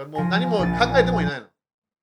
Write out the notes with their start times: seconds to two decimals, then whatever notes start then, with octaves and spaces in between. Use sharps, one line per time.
0.15 F3 G#5 A#6
0.59 A#1 A6